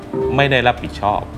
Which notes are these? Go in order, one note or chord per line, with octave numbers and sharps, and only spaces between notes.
C3